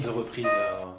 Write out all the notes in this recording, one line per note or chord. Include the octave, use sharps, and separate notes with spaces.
D#5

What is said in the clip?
deux reprises